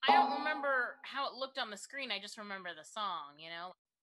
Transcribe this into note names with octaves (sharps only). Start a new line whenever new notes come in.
C4 G#5 B5